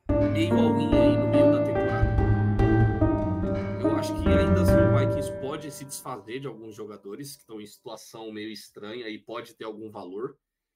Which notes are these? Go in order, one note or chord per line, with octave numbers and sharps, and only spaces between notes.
G#2 D4
A#3
A2 D4
D4
G#2 G4
A2
G#2
G#2 G4
A2 G4
G#2
G#2 D#4
F#2
G#2 G3
D#4
F#2
F2 G3
F#2
A2 G3